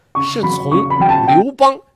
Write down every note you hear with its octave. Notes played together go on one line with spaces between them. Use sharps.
C#3 C#6
F#3 B5
C#3 C#6
B5
F#3 G5
A5
C#3 G5